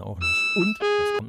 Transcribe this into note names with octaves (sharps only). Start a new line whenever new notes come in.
E6
G#4